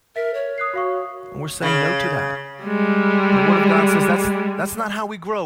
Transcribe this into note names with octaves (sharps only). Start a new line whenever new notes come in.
A#4 E5 B6
C#5
D#6 F#6 C7
F#4 F5 C#6
C#3
G3 G#3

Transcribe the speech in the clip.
And we're saying no to that. And the Word of God says that's, that's not how we grow.